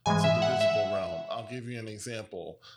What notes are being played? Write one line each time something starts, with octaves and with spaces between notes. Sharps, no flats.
G#2 E3 G#3 G#5
E5
F#5
E5